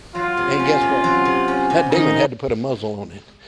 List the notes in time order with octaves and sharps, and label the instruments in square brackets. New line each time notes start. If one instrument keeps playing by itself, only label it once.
[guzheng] F#3 [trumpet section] F4
[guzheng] C3
C#4
C3
F#3
C3
C#4
C3
[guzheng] D#3 [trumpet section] D#4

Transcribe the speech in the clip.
And guess what? That demon had to put a muzzle on it